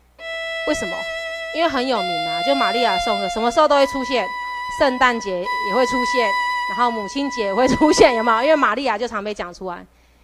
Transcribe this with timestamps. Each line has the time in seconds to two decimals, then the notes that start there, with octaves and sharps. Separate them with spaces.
0.22 E5
1.96 F5
3.71 B5
5.45 B5
7.20 B5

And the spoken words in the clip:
为什么？因为很有名啊，就玛利亚颂歌，什么时候都会出现，圣诞节也会出现，然后母亲节也会出现，有没有？因为玛利亚就常被讲出来。